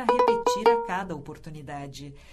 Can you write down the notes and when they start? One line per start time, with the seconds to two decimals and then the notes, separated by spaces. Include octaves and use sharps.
0.09 B4
0.19 B4
0.28 A#4
0.46 B4
0.66 A#4